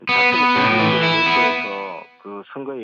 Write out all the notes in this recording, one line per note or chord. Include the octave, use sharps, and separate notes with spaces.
B3
B3
A2
E3
E4
B3